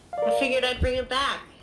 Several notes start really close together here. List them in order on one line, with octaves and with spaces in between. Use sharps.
F5 D5 A#4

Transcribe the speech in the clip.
I figured I'd bring it back.